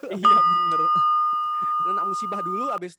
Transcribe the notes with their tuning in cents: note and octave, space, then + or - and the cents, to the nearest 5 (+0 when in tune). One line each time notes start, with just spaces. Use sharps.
D#6 -30